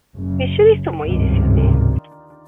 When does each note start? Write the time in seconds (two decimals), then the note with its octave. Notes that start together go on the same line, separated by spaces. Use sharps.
0.14 F#1 C#3
1.02 G#1 C#2 G2 C3 D#3